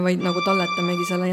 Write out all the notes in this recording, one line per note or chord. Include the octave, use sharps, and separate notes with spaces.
D6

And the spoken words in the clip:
vaid nagu talletamegi selle